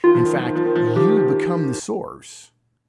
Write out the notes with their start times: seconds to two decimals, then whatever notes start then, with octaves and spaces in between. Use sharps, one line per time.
0.04 D#3 F4
0.15 F3
0.25 D#3
0.35 F3
0.46 D#3
0.56 F3
0.65 D#3
0.76 F3
0.87 D#3
0.96 F3 G4
1.07 D#3
1.17 F3
1.27 D#3